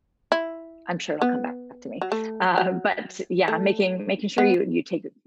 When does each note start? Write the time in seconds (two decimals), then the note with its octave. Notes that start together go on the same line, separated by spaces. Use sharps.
0.32 E4
1.22 B3
2.02 F#3
2.12 A3
2.58 F#3
3.48 A3
4.38 B3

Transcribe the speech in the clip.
I'm sure it'll come back to me. Uh, but yeah, making making sure you you take